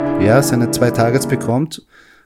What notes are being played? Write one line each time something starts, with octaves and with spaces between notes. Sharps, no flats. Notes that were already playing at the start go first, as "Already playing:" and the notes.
Already playing: C#3 D4 E4
A#3
E3
G3
C#3
A#3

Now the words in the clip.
ja, seine zwei Targets bekommt,